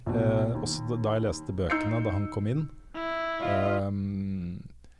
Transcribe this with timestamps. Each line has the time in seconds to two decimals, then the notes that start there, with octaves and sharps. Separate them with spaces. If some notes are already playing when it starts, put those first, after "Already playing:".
0.06 A#1 B2
0.54 D#2
1.70 D#4 E6 G6 C7 C#7
2.95 E4
3.41 F4 D#5 E5